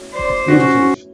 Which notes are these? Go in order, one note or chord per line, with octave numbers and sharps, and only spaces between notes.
C5 D5
C#4 F#4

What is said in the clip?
Lige præcis.